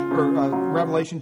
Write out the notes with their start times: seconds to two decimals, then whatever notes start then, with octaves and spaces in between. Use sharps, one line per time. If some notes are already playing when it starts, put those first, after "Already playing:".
Already playing: C#3 F4
0.11 C#3
0.52 F#3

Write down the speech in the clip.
or uh, Revelation